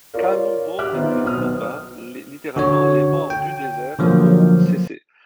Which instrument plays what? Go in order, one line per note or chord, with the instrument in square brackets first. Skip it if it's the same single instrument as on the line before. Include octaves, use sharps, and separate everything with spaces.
[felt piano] F4 A#4 C#5 D5 F5
G4 E5 D6 F6 F#6
D#3 B3 C4 D#4 F4 C5
B1 B2 B3 C5 D#6 F6
[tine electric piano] D3 F#4 C#5
G5
D3 F3 F#3 A#3